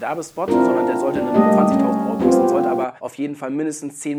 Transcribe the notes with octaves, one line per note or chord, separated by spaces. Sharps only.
C4 D4 E4 F4 A#4
D4
G3 A3 A#3 G4 D#5
C#4
B3 C4 F4 G4